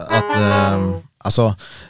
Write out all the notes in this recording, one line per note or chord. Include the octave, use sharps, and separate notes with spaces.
G#3 E4
D4
G#3
C#4
E3